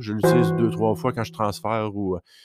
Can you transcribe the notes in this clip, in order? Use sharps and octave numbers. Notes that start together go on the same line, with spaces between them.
E3 F#4 C5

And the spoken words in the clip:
Je l'utilise deux, trois fois quand je transfère ou,